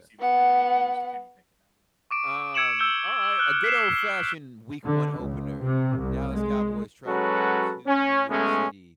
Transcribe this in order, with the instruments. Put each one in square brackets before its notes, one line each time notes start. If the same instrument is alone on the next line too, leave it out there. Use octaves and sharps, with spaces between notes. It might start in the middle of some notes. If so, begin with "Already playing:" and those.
[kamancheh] B3 F#5
[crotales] C#6 D6 D7
E6 G#6 C#7 D7 E7 F#7
E6 G6 E7 G7
F6 F#6
B6 C7 E7
[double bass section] D3
C#2
C3
C2
G#3
[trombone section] F#3 G#3 C#4 F#4 A4 B4
C#4
B1 G#3 A3 B3 C#4